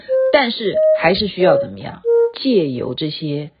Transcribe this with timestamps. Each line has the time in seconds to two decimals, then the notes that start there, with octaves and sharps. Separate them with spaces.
0.09 C5
0.74 D#5
1.40 C#5
2.05 A#4